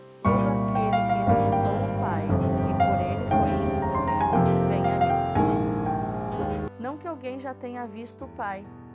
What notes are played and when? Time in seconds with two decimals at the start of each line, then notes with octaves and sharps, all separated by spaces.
0.25 C2 A#2 G3 A#3 C#6
0.75 G5
0.93 F5
1.09 F5
1.26 G#1 G2 G3 A#3 F5
1.52 G5
2.29 G1 F2 C3
2.80 F5
3.31 F1 D#2 C#3 G#3 G5
3.82 A#5
3.95 C6
4.07 A#5
4.21 G#5
4.33 F2 C3 F3 A#3 G5
4.84 F5
5.01 F5
5.10 G5
5.35 A#1 G#2 D#3 A#3 G#5
5.86 G5
6.37 D#2 D#3 G#3